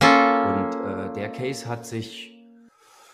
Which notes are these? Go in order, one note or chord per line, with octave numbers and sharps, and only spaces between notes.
A#3 C#4 F4 A4